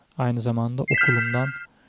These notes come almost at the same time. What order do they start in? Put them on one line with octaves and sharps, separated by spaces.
C7 E7 B6 G6 F6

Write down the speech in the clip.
aynı zamanda okulumdan